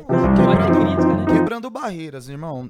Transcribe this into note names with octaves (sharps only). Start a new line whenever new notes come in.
C3 F3 C4
C2
C3 F3 C4
F#2
F3 C4 D#4
F#2
F3 C4 D#4
F#2
F3 C4 D#4